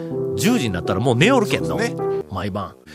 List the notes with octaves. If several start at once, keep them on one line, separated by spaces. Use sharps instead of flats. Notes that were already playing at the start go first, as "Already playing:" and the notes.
Already playing: E3
C3
F#4
F#4
C3
E3
G4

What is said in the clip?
10時になったらもう寝おるけんの。ね毎晩。